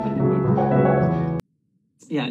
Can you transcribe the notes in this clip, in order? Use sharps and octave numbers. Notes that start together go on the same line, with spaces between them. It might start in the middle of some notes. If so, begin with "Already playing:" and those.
Already playing: C#2 E5 A5
C#3 F#3
C#2
C#5 F#5
C#3 F#3 B4 E5
C#5 F#5
E2